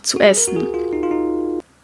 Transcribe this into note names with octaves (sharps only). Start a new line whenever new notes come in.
F#4
G#4
A#4
F#4
G#4
F4
D#4
F4
D#4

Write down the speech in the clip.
zu essen.